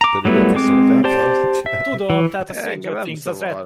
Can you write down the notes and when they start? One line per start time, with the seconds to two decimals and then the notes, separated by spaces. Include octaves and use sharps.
0.01 A#5 D6
0.25 F#3 G3 A3 B3 E4
0.55 G#3 C4 D6
1.04 G4 C5 D5 A5
1.66 E5
2.10 E3